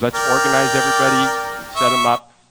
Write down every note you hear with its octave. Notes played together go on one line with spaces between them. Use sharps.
A#4 D5 G5
E5 C#6